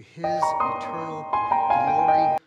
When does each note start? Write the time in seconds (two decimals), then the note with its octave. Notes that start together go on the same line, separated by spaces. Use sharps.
0.24 D#5 G5
0.42 A#5 C#6
0.60 C6 D#6
1.33 G#5 C6
1.51 G5 A#5
1.70 F5 G#5
1.87 G5
1.98 G#5
2.08 D#5 G5